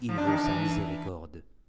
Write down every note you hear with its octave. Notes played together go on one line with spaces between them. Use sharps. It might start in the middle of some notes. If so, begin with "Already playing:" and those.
F3
D4
D#3
D4
E3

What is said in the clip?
il veut sa miséricorde.